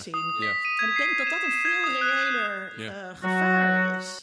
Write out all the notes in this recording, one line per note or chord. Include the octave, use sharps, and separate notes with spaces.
D#6
B6
D#7
G#6
C7
E7
E7
G#6
D#6
F#6
G6
F#3 F#4